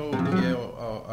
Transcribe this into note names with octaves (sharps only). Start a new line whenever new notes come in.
C3
F2
C#3
F#3
F2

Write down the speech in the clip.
é o que é o, o,